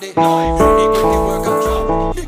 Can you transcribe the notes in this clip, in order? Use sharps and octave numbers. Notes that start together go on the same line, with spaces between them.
E3
A3 D4
E3
A3 D4
E3